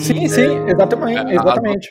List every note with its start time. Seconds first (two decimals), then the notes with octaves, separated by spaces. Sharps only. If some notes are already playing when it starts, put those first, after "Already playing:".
Already playing: D#3 G#4
0.09 F4
0.28 G#4
0.46 F4
0.63 A#3
0.81 F4
0.99 F4
1.16 C4
1.34 G3
1.51 C4